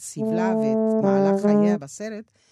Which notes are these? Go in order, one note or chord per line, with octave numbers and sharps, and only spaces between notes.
A3
G3
G#3